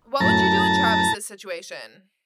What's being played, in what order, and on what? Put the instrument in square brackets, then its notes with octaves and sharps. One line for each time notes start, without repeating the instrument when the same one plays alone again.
[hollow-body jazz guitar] F#2 A2 [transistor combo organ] A5 A#5